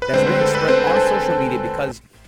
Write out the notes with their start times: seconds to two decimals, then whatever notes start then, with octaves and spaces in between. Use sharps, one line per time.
0.02 B4
0.13 D2 D3 G#3 C4 C5
0.27 B4
0.41 A4
0.55 B4
0.65 B4
0.68 C4 C5
0.87 G#5
0.96 A4 A5